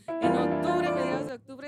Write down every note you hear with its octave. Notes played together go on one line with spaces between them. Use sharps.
E4
F2 E3 G3 A#3 F4
D4
E4
F4
D5
C5
D3 A3